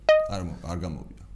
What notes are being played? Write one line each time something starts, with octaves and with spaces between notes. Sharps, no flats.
D#5